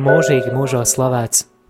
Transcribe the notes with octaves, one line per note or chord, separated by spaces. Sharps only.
G4 C5 C#5 D#5 E5 F#6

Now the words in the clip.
Mūžīgi mūžos slavēts.